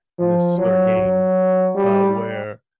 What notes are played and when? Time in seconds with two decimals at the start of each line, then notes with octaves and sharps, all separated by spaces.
0.19 F3
0.58 F#3
0.97 F#3
1.75 G3